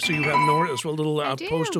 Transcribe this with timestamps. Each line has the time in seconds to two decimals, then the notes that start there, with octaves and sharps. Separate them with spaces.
0.03 D7
0.13 E7
0.23 C#7
0.34 B5